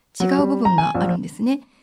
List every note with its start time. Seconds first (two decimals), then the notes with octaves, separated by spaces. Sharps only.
0.20 F#3
0.38 G3
0.65 A#5
0.78 G#5
0.94 A#1